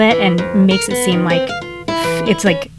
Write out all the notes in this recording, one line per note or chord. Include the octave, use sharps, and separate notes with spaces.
E3
F2
A#4
B3
D#3
C4
F5
F4
E4
E3
E4
C#4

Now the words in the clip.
it and makes it seem like it's like